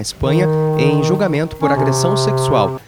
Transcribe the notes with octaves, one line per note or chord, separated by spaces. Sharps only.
D#3
C#4
C3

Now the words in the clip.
Espanha, em julgamento por agressão sexual.